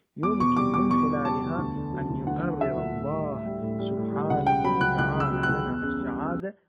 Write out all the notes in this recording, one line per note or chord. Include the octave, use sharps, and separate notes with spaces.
E2 D6
B2 C#6
G3 D6
E2 D6
E2 C#6
B2
G3 A5
E2
D2
D3
F#3
D2
D2 F#5
D3
F#3 E5
D2
A2
G3
A2
G3
A2
G3
A2
G3
C#2 F#5
C#3 G5
F#3 B5
C#2 F#6
C#2 F#6
C#3 E6
F#3
F#6
C#2
E2
C#3
G3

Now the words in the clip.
يمكن من خلالها أن يقرر الله سبحانه وتعالى لنا السعادة